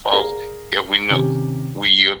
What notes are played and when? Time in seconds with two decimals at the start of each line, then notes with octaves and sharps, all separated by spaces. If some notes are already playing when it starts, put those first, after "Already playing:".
0.12 G#4 A#4 D5 F5 A#5
1.10 C3 D#3 C#4 G4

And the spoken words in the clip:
false if we know we yield